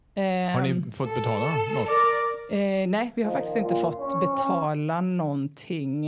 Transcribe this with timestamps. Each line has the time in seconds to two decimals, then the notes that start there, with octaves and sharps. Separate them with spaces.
1.04 A4
1.86 A#4 D5
3.22 A#2 D#3 F3
3.62 A#2 F4
3.96 C#4
4.33 C#4